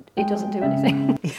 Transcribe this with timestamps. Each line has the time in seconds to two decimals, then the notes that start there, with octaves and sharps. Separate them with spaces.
0.17 G#3 G5
0.61 C#3 E5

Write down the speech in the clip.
it doesn't do anything.